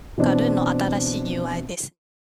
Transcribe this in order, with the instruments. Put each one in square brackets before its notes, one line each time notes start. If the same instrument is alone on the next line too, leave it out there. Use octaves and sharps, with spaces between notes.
[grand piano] B2 E3 C4 D4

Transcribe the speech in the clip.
ガルーの新しい UI です。